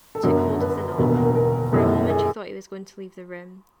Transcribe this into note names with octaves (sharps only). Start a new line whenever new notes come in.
A4
G1 F#2 D3 F#3 A#4
B4
E1 D#2 D3 F#3 B3 A#4
A#4
A#4
F#2 D#3 G3 B3 E4 A4
G#4